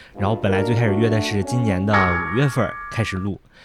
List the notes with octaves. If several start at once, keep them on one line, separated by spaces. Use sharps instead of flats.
D2 G2 B2 G#3 F4
A#3 D4 D#4 F#4 A#4
A3 D4 F#4
C#4
C#6 D6 F6 G#6 A#6 C#7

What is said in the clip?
然后本来最开始约的是今年的五月份开始录，